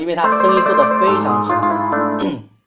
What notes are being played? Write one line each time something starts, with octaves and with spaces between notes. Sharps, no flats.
A3 C5
D5
C5
D5
C5
A3 D5
C5
D5
C5
G#2 A4
G#4
G#2 F4
F4
E4
A3 D4